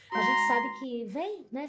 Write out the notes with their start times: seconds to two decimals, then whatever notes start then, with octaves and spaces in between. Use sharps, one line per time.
0.12 G#3 F#4 A#5 C6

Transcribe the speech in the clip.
a gente sabe que vem, né?